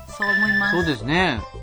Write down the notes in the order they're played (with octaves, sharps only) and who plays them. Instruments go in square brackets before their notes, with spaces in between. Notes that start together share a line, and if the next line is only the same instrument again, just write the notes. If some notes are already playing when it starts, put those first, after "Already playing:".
[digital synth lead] A6
A6
G#6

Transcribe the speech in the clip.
そう思います。そうですね。